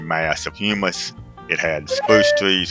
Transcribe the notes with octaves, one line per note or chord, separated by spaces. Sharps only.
C5
C#5
G#5
D5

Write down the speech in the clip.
mass of humus. It had spruce trees